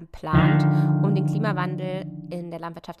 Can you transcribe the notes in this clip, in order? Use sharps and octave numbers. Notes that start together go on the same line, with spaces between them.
D3 D#3 F3